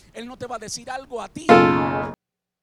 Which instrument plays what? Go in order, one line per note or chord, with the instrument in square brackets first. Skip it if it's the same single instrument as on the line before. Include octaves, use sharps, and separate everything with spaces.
[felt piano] F#1 B1 C#3 [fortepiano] F4 A4